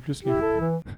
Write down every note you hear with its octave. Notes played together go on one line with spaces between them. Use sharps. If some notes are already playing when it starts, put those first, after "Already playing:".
E4 G4
A4
E3